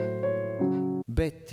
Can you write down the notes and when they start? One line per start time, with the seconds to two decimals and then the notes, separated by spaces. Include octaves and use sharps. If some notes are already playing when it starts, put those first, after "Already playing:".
Already playing: A2 F#3 C5
0.23 C#5
0.59 C#3 F#3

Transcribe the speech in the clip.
Bet,